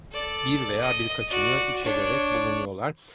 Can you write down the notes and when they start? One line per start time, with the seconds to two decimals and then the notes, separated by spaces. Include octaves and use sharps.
0.11 A4 D5
0.80 D#5
1.28 F#4 D5
1.84 D4 C#5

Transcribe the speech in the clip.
bir veya birkaçını içererek bulunuyorlar.